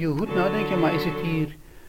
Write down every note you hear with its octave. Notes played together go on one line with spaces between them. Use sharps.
D3 F#3 A4